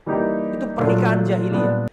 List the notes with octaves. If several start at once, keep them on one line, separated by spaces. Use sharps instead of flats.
E3 G3 A#3 D#4 G4
A#2 F#3 A3 D4 F4
A#2 G3 B3 D4